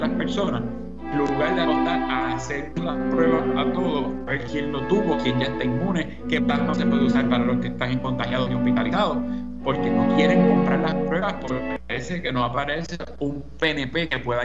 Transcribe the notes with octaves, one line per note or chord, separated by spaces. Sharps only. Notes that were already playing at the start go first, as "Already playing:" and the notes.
Already playing: A#2 F#3 A3 C4
C4 E4 G4
B2 G3 C4
B3 E4 A4 C#5
A#2 F#3 B3
G3 B3 D4
D#3 F#3 A#3 C#4 F#4
C4 E4 A4 C#5 E5